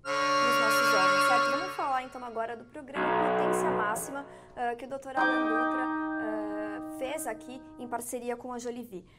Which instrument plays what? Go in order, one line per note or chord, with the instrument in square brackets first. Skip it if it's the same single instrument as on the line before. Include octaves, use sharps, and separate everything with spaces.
[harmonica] D3 C#5 F6
[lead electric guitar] B1
[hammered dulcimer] D#4 G5 D6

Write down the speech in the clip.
para os nossos homens, certo? Vamos falar então agora do programa Potência Máxima uh, que o Dr. Alan Dutra uh, fez aqui em parceria com a Jolivie.